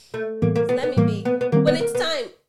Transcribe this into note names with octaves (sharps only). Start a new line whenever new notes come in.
A3
A2 E3 G3 A#3 B3
A#3
B3
B3
A2 E3 G3 A#3 B3
B3
B3
D#3 G3 A#3 C4
B3
A#3
B3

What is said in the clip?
Just let me be. When it's time,